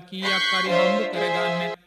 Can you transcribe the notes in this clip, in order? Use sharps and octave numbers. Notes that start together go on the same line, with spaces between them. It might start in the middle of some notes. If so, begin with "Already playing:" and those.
C#6 F#6 G6 B6 C7
D4 F4 C5 C#5 E5
F4 G#4 C5 E5